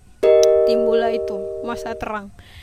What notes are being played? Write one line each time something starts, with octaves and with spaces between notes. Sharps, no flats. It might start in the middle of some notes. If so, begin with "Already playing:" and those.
G4 A#4 D#5